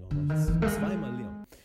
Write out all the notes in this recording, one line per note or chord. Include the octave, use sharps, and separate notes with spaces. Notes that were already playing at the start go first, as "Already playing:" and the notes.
D3
D#3
E3
A3
G#3